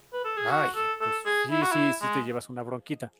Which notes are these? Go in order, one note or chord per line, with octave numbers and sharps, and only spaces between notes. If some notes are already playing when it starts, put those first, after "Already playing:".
B4
A4
G#4
F#4
A4
A4
G#4
E4
F#4
E4
G#3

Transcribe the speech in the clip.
ay, pues sí, sí, sí te llevas una bronquita.